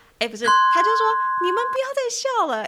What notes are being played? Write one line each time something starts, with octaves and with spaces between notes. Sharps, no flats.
C6 F#6 G#6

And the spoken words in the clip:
哎，不是，他就说你们不要再笑了。